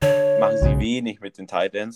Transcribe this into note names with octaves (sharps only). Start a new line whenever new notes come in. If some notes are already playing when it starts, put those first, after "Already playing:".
D3 C#5
B1 G#2 C#3